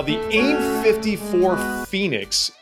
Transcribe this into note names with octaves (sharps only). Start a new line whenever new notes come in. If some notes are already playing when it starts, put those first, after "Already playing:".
A3
A3 C#4 F#4 C#5
G#3
B3 F#4 B4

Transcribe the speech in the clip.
the AIM 54 Phoenix,